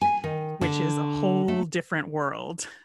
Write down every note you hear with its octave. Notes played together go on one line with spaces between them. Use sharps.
G#5
D#3
D3
A3